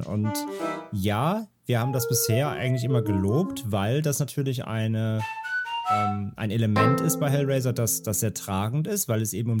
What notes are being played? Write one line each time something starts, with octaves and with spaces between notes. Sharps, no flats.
D4
G3
E3 G3 A#3 D#4 E4
G#5
A#4
A#4
E5
F#4
E5
A4
D#4
F4
C#4
A5
F#6
A#5
F#5 E6
E3 C4 A4 B4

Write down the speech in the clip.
Und ja, wir haben das bisher eigentlich immer gelobt, weil das natürlich eine ähm, ein Element ist bei Hellraiser, das, das sehr tragend ist, weil es eben um